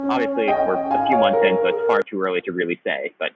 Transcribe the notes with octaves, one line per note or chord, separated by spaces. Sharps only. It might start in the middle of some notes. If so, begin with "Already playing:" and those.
Already playing: C#4
D#5 G5
F5 G#5
C#5 F5
A#4
G#4
A#4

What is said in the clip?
Obviously, we're a few months in, so it's far too early to really say, but